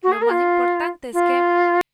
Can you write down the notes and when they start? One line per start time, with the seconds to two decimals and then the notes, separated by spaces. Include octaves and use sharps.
0.02 F#4
0.11 G#4
0.21 A#4
0.30 F4
1.13 F4